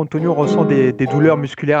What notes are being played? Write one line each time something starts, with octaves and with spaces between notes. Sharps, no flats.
D3 B3 C#4 F4
D#3 F#3 G#3 F#4 C5
G#4 A#4 C#5 E5 G5
B2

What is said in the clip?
Antonio ressent des, douleurs musculaires